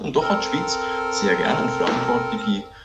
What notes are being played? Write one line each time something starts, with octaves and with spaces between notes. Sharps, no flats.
C4 A4 A#4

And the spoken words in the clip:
Und da kann die Schweiz sehr gerne eine verantwortliche,